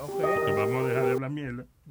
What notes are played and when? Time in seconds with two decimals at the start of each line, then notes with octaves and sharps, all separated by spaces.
0.09 G4
0.23 G4 D#5
0.37 A#4
0.52 G4
0.67 G4
0.81 A#4
0.97 G4